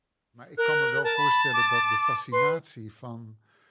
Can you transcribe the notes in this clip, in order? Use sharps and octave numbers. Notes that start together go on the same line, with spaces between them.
A#4 F#6
A#4 A5
B5
D6
B4 C6